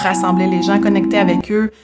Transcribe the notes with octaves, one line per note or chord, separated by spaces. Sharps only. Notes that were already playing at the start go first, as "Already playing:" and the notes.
Already playing: G#5
F#3 B3 E4
G#3 C4 E4
F#3 A#3 C#4 A5